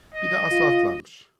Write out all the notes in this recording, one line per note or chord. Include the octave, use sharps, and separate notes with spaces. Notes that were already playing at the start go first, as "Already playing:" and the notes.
D#5
F4